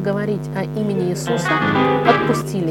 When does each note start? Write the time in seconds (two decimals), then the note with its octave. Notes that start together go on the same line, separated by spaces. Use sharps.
1.27 E3 F3
1.45 F#4 G#4
1.62 F2 G#2 D4
1.75 B3 C4 G4 G#4 B4
2.05 E4 F4 G4 G#4 D5
2.19 D#2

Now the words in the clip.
говорить о имени Иисуса, отпустили